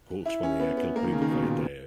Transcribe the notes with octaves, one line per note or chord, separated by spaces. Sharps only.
E4
C#4
B3
B3
A#3
D#3
C#3
D#3
B2
A#2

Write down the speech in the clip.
correspondem àquele período que vai até